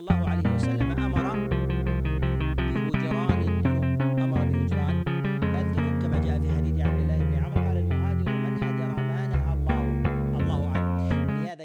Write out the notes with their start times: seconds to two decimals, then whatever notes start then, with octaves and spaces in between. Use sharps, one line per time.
0.10 F2 F3
0.27 F3
0.44 A#2 G3
0.63 C4
0.80 C2 C#4
0.98 C4
1.16 C2 C4
1.34 G#3
1.51 C2 F3
1.69 F3
1.86 C2 F3
2.05 D#3
2.22 C3 F3
2.40 D#3
2.58 C3 F3
2.75 G#3
2.94 C3 G3
3.11 G#3
3.29 F2 G#3
3.47 G#3
3.64 C3 C4
3.82 C4
3.99 C3 C#4
4.17 C4
4.35 F2 A#3
4.53 A#3
4.71 C#3 G3
4.88 F3
5.06 C#3 F3
5.24 G3
5.42 F2 G#3
5.77 C#3 A#3
6.13 D#2
6.49 D#2
6.84 D#2 F3
7.20 C#3
7.55 F2
7.91 C3
8.26 C3 G#3
8.62 C3
8.97 C3
9.33 C#2
9.69 C#2 A#3
10.04 C#2
10.39 F2
10.75 F2
11.11 C#3 A#3
11.28 G#3